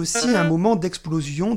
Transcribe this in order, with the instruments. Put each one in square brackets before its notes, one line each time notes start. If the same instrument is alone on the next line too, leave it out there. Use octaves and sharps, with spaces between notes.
[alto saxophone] A#3
D#3
B3
D4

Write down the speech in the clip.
aussi un moment d'explosion